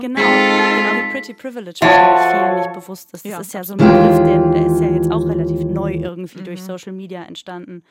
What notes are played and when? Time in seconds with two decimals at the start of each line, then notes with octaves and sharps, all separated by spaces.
0.17 G#3 C4 D#4 F4 A4 B6
1.82 F3 F#4 A4 C#5 E5
3.79 D#2 E3 G#3 F4 G4 G5